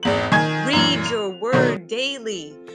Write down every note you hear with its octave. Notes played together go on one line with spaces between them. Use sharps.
G#1 E2 F#7
D#3 G#5 G#6
F#2 A#2 E3
F7
B2 D3 D#3 F#3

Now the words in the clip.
Read your word daily.